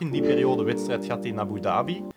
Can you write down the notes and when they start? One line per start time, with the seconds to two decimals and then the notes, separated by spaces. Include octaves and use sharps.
0.11 A#2 G3 A3 D4 A4
0.38 A3 A4
0.65 A#3 A#4
1.71 C4 C5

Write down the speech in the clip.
in die periode wedstrijd gehad in Abu Dhabi.